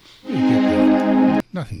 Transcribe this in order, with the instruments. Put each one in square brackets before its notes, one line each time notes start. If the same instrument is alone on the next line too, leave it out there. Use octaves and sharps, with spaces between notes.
[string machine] G#3 C4 D#4 G#4